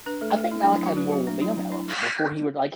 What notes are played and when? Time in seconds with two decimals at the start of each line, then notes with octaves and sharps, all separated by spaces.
0.06 D4 B4
0.21 A3 A4
0.36 A3 A4
0.51 A3 E4
0.63 D4
0.67 F#3
0.74 E4
0.82 F#3 F#4
0.97 F#3 B4
1.12 F#3 F#4
1.27 A3 D4
1.42 F#3 E4
1.57 F#3 D4
1.72 D4 E4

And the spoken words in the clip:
I think Malachi Moore will be on that level before he would like.